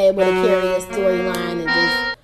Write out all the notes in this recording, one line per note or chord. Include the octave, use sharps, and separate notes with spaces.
F#3
F#3 A#3
B3 C4 A#4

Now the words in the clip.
able to carry a storyline and just